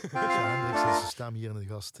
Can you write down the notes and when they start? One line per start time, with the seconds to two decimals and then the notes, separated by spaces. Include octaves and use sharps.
0.14 C4 F4 G5
0.29 F5
0.43 C4 F4
0.72 A3 D4 F4 A4
0.87 A#4